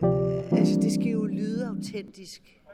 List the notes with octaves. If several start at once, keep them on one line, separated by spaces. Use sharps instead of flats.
D2 C3 F3 G4 D5
E3 F3 G3 A#3 C4 D4